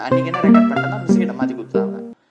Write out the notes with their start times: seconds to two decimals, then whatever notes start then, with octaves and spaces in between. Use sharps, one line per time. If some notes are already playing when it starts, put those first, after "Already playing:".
0.11 C3 C5
0.34 D5
0.44 G3 A#3
0.54 E5
0.76 C3 F5
1.09 G3 A#3
1.42 C3
1.75 G3 A#3